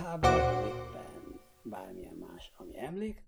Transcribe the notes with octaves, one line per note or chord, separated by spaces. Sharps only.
D2 A#2 F#4 C5 F#5 D6